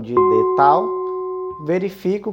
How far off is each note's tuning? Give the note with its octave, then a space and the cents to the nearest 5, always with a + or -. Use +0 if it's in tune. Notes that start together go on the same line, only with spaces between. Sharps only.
F#4 +0 C6 +0